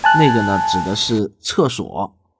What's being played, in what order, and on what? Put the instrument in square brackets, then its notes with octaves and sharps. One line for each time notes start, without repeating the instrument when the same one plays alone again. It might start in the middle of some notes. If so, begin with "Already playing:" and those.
[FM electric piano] G#5 A5 F#6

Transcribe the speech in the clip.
那个呢，指的是厕所，